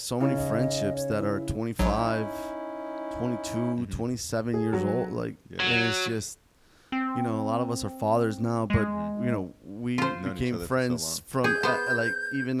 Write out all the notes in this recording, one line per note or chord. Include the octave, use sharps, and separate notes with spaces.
C#3 D#4 E4
D#5
C#5
E4
A#1 F#3 C#4 D#4 E4
G#4
F#3
F#3
C4
G#3
F4 C5
G#4 G6
B3 C5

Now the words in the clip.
so many friendships that are 25, 22, 27 years old. Like, Mm-hmm. Yeah. and it's just. You know, a lot of us are fathers now, but Mhm. you know, we Known became for so friends from uh, like even